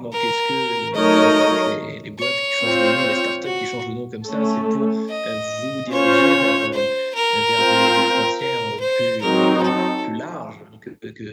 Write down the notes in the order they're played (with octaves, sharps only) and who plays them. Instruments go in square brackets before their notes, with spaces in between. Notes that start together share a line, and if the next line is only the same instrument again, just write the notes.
[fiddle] A#4
[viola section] F#3 A3 D#4 A#4 C#5 [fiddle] D#5
[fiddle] C#5
[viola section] C4 F4 C5
[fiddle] F#4
[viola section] A3 C#4 A4
[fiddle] D#5
[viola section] C#4 F4 C5 [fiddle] C#5
[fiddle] C5
A#4
[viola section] C4 F4 C5
[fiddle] A#4
C5
[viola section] F#3 C4 D#4 [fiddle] A#4
[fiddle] A4